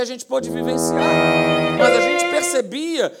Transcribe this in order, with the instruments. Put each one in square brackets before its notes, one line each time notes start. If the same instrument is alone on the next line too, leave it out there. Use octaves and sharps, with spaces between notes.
[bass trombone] E2
[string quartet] D#3 D#5
[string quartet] F4 F5 [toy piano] B4 C5 D5